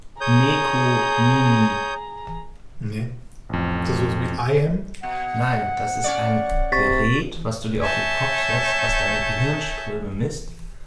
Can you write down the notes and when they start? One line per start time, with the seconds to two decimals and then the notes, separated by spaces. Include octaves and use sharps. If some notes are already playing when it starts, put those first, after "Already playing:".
0.21 G#4 C#5 A#5 D#6 G6
3.49 A1 F2
5.03 B2 F#5
6.04 C#4 C#5 D5
6.72 C3 C#6 A6 B6
7.80 C#5 E5 G#5 A5 G6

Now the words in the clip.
Neko Mimi? Nee. Das ist so wie I am? Nein, das ist ein Gerät, was du dir auf den Kopf setzt, was deine Gehirnströme misst.